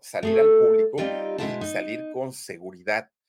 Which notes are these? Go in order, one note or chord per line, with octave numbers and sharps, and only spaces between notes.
A3 G#4 A4
G3 C4 D#4 F4 G4
B2 F#3 G#3 E4 C5 A5
D#4